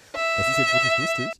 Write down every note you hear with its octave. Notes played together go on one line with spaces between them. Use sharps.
E5